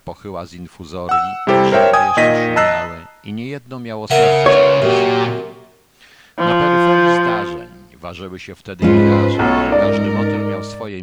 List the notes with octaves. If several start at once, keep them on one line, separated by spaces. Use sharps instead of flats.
F#5 E6
C3 G3 E4 G4 A4 C5
A#4 C5 C#5 E5 G5
G5 G#5 D#6 G#6
A#2 D#3 D#5 A#6 B6 D#7
D#5 A5 A#5 E6 F#6 C7
C#3 A#4 E5 F#5
C#3 F4 B4 C#5
F#2 A#2 G4
F3
G#2 G#3 C#4 F4 B4 C5
B1 A3 A4 C#5
G#2 D#4 A#4 D5